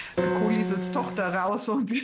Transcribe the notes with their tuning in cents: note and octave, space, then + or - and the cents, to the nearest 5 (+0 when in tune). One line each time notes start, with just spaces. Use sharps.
F#3 -30 C5 +0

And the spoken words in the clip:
Kolisels Tochter raus und